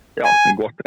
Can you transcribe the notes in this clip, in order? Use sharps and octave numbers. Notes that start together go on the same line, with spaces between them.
G#5